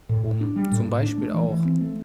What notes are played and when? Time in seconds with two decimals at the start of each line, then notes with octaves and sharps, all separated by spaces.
0.09 A2
0.25 A2
0.41 D4
0.56 G3
0.72 A2
0.87 A2
1.03 D4
1.18 A3
1.34 E3
1.49 E3
1.65 C4
1.81 A3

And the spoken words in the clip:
um zum Beispiel auch